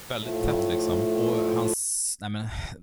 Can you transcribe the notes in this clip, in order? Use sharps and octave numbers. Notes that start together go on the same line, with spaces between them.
A2 F3 A3 F4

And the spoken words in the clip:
Väldigt tätt Ja. liksom. Och hans, nej men,